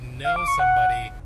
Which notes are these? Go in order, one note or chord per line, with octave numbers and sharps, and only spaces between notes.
F5
D6
C#6
F#5